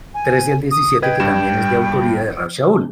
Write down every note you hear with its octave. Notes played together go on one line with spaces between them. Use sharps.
G#5
D#6
B4 D#5 G5 G#6
G2 G3 E7